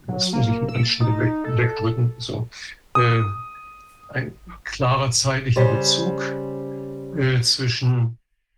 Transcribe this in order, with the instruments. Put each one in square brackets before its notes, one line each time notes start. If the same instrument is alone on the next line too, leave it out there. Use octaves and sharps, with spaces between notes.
[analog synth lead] F#3
A#3
E6
A6
D#4
A4
[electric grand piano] D#6
[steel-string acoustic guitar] C#3 G3 C5